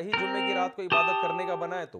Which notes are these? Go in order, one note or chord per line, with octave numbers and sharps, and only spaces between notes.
C4 A#4
G4 A5 D#6